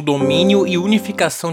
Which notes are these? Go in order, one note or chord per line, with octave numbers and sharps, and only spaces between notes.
G2 G3 C4 G4 C5